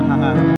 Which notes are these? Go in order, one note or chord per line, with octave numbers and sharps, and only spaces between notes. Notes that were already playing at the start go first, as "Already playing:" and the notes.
Already playing: F#2 D#3 A#3
C#3 E3